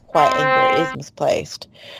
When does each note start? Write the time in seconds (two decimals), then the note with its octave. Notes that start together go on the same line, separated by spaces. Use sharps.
0.15 C4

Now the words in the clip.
quiet anger is misplaced.